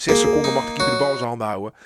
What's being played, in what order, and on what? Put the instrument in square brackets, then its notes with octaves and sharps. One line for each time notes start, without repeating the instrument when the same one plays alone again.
[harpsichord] A#3 [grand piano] G#4
[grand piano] G#4
A#4
[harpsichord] D#4
[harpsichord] F#4 [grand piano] C#5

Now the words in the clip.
Zes seconden mag de keeper de bal in zijn handen houden.